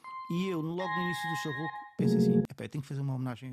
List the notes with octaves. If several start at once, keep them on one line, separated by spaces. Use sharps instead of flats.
C6
G#5 C6 A#6
C3 F3 F#3 A3 A#3 G#4